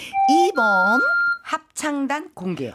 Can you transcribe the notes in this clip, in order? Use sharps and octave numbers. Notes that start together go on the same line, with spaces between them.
G5
F6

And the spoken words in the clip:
2번 합창단 공개.